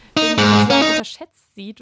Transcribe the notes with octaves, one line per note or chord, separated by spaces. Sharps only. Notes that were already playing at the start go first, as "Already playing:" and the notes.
D#4
G#2
C#4
D#4